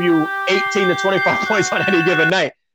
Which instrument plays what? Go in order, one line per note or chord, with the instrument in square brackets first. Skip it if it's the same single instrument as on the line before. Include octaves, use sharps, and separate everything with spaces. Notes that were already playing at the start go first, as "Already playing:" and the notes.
Already playing: [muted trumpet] G4
[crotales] G6
C7 G7
[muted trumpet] G4 [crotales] G6
[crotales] C7 G7
[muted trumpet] F#4 [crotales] F#6
[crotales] A6 E7
F#6